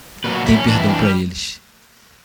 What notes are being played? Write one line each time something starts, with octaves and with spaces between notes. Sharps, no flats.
A#2 F#3 B4
F#4
E4
C#4
G2 E3 D4
E4
D4
G3